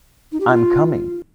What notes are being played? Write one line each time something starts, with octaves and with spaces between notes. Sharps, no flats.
D#4
G4
F4